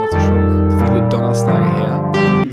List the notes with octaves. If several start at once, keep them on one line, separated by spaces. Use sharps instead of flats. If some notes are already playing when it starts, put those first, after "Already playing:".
Already playing: A4
F2 D#3 G3
A#2 G3
G2 D3 F3
F2 D3 G3 G4